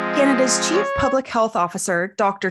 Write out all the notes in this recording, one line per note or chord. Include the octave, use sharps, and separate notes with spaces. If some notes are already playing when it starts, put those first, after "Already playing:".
Already playing: F3 G#3 C4 D#5
C#5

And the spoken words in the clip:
Canada's Chief Public Health Officer, Dr.